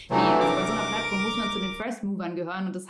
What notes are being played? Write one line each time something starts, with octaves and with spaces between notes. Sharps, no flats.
C3 E3 F#3 A3 D4 D#4
A#4 D6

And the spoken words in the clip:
Nee, also bei so einer Plattform muss man zu den First Movern gehören und das